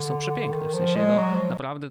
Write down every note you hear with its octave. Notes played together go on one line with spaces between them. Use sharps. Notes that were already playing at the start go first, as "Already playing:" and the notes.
Already playing: D3
D#3
F3
G#3
F#3
F3